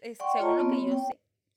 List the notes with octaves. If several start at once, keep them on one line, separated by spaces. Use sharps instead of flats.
D5 F#5 G5 C6 C#6
F4 C#5 D#5 A5 A#5 C#6
B3 C4 C#5
G5